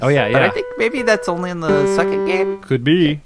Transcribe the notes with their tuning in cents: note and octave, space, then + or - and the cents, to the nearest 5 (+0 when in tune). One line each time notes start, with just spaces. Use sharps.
B4 +0
B4 -15
G3 -5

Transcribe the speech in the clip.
Oh, yeah, yeah. But I think maybe that's only in the second game. Could be.